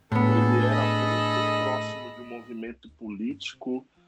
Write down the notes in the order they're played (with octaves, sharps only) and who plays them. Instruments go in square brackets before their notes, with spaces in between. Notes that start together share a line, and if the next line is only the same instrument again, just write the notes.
[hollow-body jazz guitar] A2 B3 [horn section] D4 G#4 A4
[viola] D#5 B5